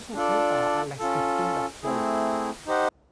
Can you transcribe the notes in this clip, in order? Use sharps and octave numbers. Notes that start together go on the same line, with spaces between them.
D4 F4 A4 D5
C#4 F4 A4
A3 C4 E4 G#4
D#4 G4 C5 D#5 F#5